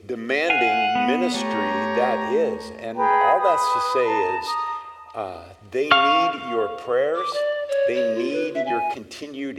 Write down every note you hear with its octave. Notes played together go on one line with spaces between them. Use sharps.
F5 F#5 G#5
B3
A3 G4 C#5 A#5
G#4 B4 G5 A#5
B4 D#6
A5 A#5
A#5 D#6
F5 C#6 F6
D6
D5
C#5
C#5
F4
B4
E5
G#5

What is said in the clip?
demanding ministry that is. And all that's to say is uh, they need your prayers, they need your continued